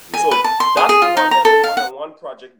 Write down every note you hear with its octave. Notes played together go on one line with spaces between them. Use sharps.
G#5
B4
A5
C6
G#4
G#4
F4
D#4
A#5
A4
F5
F#5